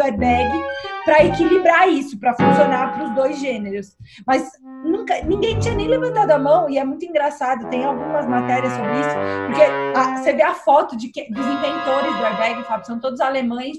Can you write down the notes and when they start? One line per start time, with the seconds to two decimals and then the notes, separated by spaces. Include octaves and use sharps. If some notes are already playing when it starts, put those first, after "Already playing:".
0.17 E2
0.34 G#5
0.49 C#5
0.67 G6
0.84 G4
1.00 A#5
1.18 G#1
1.29 G5
1.42 F#4
2.39 G#2 F#3 B3 C#4
4.57 C4
5.22 E2 C#3 A#3
5.51 G1 D3
5.71 D#3 D#4
6.09 A4
7.61 E2
7.95 D#2
8.26 B2
8.80 D3
9.14 G2
9.49 C#3
9.93 C4
11.37 C5 C#5 F5 B5 D#6 G#6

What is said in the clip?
airbag para equilibrar isso, para funcionar para os dois gêneros. Mas nunca, ninguém tinha nem levantado a mão e é muito engraçado. Tem algumas matérias sobre isso, porque a, você vê a foto de que, dos inventores do airbag, Fábio, são todos alemães